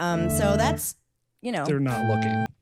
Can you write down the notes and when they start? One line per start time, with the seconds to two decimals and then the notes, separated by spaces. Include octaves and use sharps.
0.11 E2 D3 A3 E5
1.89 A2 A3 G5